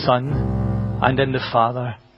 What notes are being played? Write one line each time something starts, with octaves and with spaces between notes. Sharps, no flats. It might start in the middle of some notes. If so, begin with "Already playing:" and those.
C2 A2